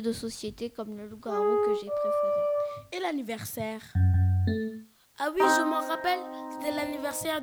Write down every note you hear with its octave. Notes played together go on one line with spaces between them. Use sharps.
G#4
D5
F#2
F#2
A3
C4 D#4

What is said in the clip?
de société comme le loup-garou que j'ai préféré. Et l'anniversaire? Ah oui, je m'en rappelle, c'était l'anniversaire